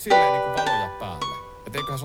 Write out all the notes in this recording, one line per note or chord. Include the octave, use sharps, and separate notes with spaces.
G4 B4 D5 B5
G5
A5
C#6
D6